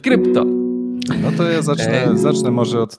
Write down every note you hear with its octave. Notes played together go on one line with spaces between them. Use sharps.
F#3 B3 F#4 B4
C#3 E3 A3
C#3 F#3 A3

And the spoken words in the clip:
krypto. No to ja zacznę, zacznę może od